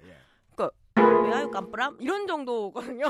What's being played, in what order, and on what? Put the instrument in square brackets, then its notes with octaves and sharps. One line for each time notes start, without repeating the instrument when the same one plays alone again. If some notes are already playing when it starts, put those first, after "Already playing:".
[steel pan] A3 A#3 F4 G#4 B4